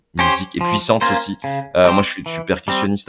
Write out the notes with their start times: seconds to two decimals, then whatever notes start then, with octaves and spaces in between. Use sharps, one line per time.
0.19 C#4 G4 C5
0.61 F3
1.01 A#3 C#4 F4 C5
1.44 C#3
1.85 G3 C4 G4 C5
2.26 E3
2.68 G3 C4